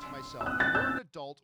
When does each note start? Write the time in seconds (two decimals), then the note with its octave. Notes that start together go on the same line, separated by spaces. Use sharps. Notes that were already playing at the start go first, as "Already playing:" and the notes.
Already playing: C6 E6
0.41 E6
0.46 D#6 F#6
0.60 F#6 A6
0.75 E6 G6